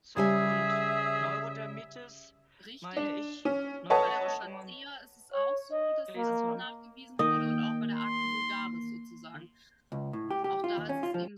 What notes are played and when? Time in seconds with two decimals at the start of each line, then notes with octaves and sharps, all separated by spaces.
0.17 C#3 G3 G#4 E5 G#5
2.97 D4
3.45 C#4
3.90 A4 B4 C#5 D#5 F#5 A5
5.33 C#5
5.72 D#5
6.17 A#3
7.19 D#3 A#3 D#5 G5
7.96 C6
9.92 C#2
10.13 A2
10.31 G4
10.44 G4
10.64 F4
10.77 D#2
10.89 C#4
11.03 F4
11.14 F3